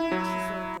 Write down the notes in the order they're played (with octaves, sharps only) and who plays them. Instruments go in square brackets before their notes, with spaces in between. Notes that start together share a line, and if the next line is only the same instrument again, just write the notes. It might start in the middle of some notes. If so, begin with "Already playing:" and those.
Already playing: [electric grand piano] E4
F#3